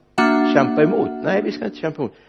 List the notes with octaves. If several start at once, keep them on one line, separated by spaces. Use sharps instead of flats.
A#3 D4 F#4 E5 F#5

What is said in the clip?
kämpa emot. Nej vi ska inte kämpa emot.